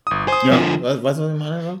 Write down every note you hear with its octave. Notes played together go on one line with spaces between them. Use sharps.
G1 D#6
C5 G#5 D#6
D3 F3